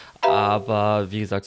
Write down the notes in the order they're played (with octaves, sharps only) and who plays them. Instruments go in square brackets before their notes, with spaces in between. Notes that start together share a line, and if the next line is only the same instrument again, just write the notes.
[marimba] G4 B4 E5 F5 A#5 B5